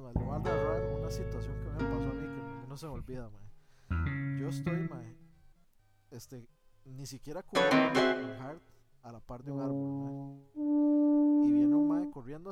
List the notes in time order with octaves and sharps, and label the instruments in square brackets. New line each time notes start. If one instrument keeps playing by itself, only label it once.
[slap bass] G#1 B2
[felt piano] A4 C#5
C#3 A#3 A#4
[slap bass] E2
C#3
E3
[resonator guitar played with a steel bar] F3 F#3 A4 B4 C#5
D#3 A#3 C4 E4 B4
C4 F#4 G#4 C5 C#5 E5
[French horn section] C#3
D4